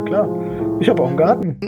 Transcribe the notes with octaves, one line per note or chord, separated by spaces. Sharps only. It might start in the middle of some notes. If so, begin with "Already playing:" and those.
Already playing: A2 G#3
F3
A2
F3
G#3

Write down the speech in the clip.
klar. Ich habe auch einen Garten